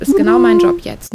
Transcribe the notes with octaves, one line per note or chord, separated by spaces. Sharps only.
C#4
G4
D4
F4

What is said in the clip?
ist genau mein Job jetzt.